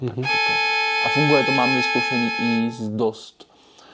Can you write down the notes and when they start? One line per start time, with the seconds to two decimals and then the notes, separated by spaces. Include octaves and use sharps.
0.24 A4 G#5